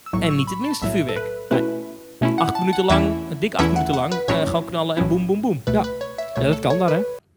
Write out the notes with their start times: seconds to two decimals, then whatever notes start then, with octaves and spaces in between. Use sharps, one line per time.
0.06 E6
0.13 B1 A2 F#3 C#6
0.24 E6
0.31 C#6
0.47 B5
0.64 A5
0.82 B1 A2 F#3 E5
1.09 A4
1.16 B4
1.51 B2 A3 C#4 E4 B4
2.21 B2 A3 C#4 E4
2.38 F#5
2.55 A5
2.73 F#5
2.89 E2 E3 A3 C#4 E4 E5
3.59 E2 E3 A3 C#4 E4 E5
3.76 F#5
3.93 F#5
4.12 B4
4.28 B1 A2 F#3 C#4 E4 C#5
4.97 B1 A2 F#3 C#4 E4
5.67 C#2 B2 A3 B4
5.84 B4
6.01 C#5
6.18 E5
6.36 C#2 B2 A3 C#5
6.53 A4
6.70 C#5
6.88 B4